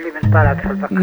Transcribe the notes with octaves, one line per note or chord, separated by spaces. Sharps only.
G#2
E3
G3